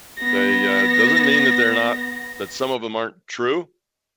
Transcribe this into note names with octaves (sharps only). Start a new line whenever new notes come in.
B3 A#6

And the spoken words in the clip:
They uh, doesn't mean that they're not that some of them aren't true.